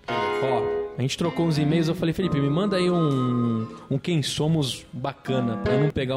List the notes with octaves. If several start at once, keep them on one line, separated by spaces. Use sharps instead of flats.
B3 D#4 F4 G#4
C4
A#4
F2
F#3
D#2 E3 A#3 D4 A4 C5 D#6
E3 G3 A#3
D#3 G#3 A#3 D4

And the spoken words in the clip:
Beleza. Ó, a gente trocou uns e-mails. Eu falei, Felipe, me manda aí um, um quem somos bacana pra eu não pegar